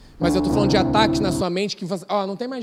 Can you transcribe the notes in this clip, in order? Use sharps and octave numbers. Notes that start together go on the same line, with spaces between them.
D2 D3
C2 C3
A2